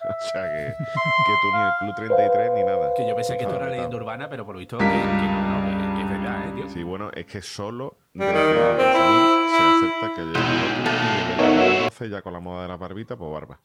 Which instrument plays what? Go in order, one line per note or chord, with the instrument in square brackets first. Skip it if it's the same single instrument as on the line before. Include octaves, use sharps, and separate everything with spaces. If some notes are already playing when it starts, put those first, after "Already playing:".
[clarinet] E5
C6
F5
[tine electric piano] B4 C5 F5
[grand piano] C#2 G2 F4 A#4 B6
[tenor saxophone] G3
D#3
A#2
C4
E4
E4
[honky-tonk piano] B1 [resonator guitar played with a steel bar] G#3 E4 [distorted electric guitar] B4 D#5 [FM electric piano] G6
[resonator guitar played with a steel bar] A3 A#3 A5 [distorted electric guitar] D#4 F4
[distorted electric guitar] C3 F#3 [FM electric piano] B3 D#4 A#4 [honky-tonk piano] C#5 E5 F#5
[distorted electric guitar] E4 C5 [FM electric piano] F#4